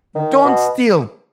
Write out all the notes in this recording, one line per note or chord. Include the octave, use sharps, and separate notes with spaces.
D#3
B2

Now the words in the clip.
don't steal,